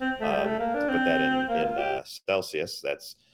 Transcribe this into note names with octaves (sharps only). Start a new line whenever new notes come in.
C4
A3
G3
A3
A#3
D4
C4
A#3
F4
G4